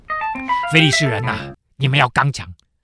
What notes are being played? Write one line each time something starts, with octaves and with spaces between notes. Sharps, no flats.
D#5
A5
C4
B5
F5
G4
E5
A4
A2
C#2